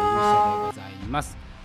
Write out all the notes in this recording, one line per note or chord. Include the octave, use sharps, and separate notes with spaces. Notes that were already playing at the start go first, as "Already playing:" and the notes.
Already playing: G#4
G#3
G#3